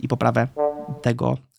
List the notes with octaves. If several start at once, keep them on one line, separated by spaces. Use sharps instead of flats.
D3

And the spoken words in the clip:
i poprawę tego